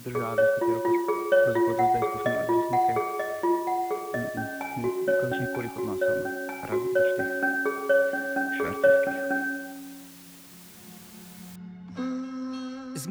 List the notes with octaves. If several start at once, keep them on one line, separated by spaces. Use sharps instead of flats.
G#4
C#5
F4
F4
G#4
C#5
F4
F#5
G#4
D#5
F4
F#5
G#4
D#5
F4
F#5
G#4
D#5
C#4
G#5
F#4
C#5
C#4
G#5
F#4
C#5
C#4
G#5
F#4
C#5
C#4
C#4
G#4
C#5
C#4
C#4
G#4
C#5
C#4
C#4